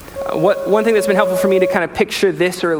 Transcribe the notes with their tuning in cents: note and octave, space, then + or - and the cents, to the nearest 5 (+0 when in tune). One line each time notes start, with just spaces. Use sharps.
C#5 -20
C#5 +0